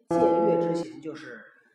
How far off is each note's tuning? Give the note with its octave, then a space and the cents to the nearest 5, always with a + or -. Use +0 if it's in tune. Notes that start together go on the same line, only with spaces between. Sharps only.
E3 +45